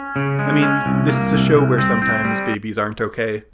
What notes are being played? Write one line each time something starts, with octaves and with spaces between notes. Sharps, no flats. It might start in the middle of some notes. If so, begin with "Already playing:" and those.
Already playing: C#4
C#3
G#3
C#4
C2
A#3
C2
C2
C4
C4
G3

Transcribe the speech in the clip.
I mean, this is a show where sometimes babies aren't okay.